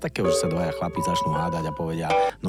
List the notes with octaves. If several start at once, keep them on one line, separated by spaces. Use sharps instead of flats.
G4 A4 C#5
B5
C5
G3 B4